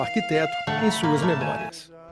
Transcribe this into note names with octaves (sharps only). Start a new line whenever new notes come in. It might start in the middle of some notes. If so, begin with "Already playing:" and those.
Already playing: F5
A3 F#5
A#5
B5
A#3 B5
A#5
A3
A5
A3 G#5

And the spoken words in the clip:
arquiteto em suas memórias.